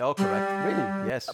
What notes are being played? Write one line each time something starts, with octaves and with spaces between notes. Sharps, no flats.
G3